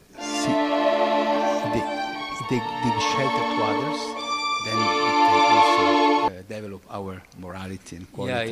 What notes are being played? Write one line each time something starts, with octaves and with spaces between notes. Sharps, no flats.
A3 D4 F4 F5
E5
G5
A5
G5
C#6
A#3 D4 A4 A#5
A#5
C#6
D6
D4 F4 A4
D6
C#6
C#6